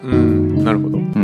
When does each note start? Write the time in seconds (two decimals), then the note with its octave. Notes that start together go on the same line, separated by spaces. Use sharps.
0.12 F#2 D#3 A#3 D#4 F#4
0.53 C#3 G#3 D#4
0.94 D#3 F#3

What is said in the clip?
うん。なるほど、うん。